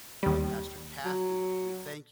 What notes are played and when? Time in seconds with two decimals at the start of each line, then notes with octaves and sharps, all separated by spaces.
0.23 D#2 G3
1.05 F#3